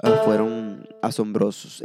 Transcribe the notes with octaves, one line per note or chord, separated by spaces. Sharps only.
A3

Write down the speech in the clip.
ah, fueron asombrosos.